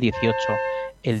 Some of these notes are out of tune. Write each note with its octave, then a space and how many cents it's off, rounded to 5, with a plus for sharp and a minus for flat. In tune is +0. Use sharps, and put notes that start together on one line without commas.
C5 +20 A5 +30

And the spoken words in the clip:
18. El